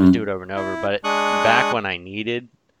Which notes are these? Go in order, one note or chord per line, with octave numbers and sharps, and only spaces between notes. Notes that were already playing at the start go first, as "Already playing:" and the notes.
E4
G#3 D4 C#6 D#6 F#6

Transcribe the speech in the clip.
just do it over and over. But back when I needed